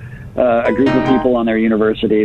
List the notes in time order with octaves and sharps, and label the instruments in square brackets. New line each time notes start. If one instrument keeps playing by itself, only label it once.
[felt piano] B4
[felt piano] F2 C3 G3 [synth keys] D#4
[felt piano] D2 G5 C6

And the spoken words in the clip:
uh, a group of people on their university.